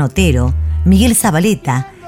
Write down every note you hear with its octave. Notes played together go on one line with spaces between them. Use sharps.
D#2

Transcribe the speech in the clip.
Otero, Miguel Zabaleta,